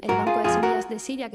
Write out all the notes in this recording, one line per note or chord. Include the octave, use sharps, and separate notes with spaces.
G#2 F#3 F#4 A#4
F4 G#4
F2 F3 G#3 F4 G#4
F#4 A#4